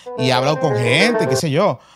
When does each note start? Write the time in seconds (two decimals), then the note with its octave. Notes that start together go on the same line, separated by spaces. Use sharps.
0.06 B3
0.18 A3
0.34 C4
0.55 C4
0.70 G#3
0.85 E3
1.00 D#3
1.14 A3
1.26 C3